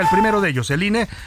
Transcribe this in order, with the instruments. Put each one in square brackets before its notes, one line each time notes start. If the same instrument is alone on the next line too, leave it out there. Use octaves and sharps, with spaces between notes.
[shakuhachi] A5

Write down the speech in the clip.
El primero de ellos, el INE